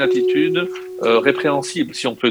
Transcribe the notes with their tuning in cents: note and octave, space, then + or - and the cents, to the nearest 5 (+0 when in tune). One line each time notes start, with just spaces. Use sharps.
F#4 -10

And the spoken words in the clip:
attitude euh, répréhensible, si on peut